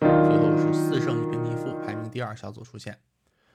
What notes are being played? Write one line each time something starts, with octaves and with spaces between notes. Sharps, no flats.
D#3 F#3 D4 D#4 F4